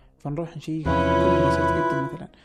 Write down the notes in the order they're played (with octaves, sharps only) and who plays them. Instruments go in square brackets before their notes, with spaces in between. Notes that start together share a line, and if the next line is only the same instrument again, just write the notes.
[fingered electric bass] E2 C3 F3 [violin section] C#4 [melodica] E4 B4 [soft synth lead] F4